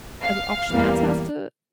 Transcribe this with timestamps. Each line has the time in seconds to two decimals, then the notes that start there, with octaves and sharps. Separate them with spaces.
0.22 F5
0.69 E2 E3 G3 A#3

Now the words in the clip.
also auch schmerzhafte